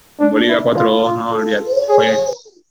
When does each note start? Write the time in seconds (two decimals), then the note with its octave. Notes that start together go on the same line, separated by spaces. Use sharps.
0.20 D4
0.49 E4
0.76 F4
1.05 F4
1.32 A4
1.88 G#4